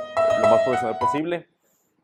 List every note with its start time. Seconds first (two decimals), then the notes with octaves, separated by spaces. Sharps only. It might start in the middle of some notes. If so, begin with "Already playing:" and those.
Already playing: D#5
0.17 E5
0.30 D#5
0.44 E5
0.73 F#5
1.01 B5